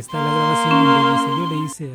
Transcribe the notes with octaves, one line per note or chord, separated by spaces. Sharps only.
A#3 C6
C#4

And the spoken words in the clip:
está la grabación donde él dice, yo le hice,